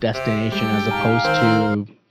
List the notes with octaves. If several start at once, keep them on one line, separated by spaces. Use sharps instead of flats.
C3
G3 G#3 G4 A4
G#2 F5 G5 G#5 A#5
D#3 C4 A#4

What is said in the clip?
destination as opposed to